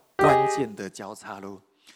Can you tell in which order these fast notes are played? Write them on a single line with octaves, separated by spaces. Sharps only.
G4 D#5 G#4